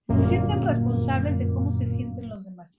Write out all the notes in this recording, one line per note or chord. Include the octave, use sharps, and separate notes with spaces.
G1 F#2 A#2 A#3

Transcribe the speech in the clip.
Se mm. sienten responsables de cómo se sienten los demás.